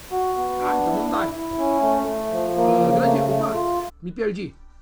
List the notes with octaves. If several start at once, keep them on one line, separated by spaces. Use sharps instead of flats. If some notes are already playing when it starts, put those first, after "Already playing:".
F#4
B3
D4
E4
E4
E4
C#4
A3
A3
F3
A#3
C#3
A3
A3
F4